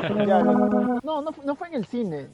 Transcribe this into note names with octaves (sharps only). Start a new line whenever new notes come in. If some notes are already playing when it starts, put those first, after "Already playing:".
G#3
B3
B3